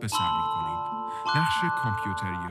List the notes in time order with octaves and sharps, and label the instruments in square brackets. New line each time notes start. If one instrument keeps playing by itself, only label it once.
[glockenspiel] A5 B5 C6 E6 F#7
A5 C6 D6 F#6